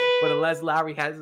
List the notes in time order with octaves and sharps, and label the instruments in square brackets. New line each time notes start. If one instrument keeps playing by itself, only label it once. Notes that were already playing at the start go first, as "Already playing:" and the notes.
Already playing: [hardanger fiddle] B4